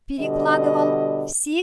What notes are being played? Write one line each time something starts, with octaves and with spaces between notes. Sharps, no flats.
B2 D3 G3 D#5